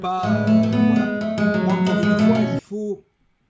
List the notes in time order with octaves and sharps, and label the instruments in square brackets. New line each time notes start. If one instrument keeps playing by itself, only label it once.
[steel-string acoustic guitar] A2 E3 G#3
A3
A3
B3
G#3
A3
G#3
F#3
F#3
G#3
G#3
B2 A3
C#4